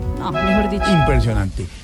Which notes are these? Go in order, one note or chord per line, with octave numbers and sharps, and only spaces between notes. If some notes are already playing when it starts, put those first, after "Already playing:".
Already playing: F#3 B3
E5 G#5
E5 G#5